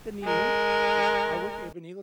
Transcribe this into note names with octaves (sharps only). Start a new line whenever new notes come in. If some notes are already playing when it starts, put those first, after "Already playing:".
G#3 A#4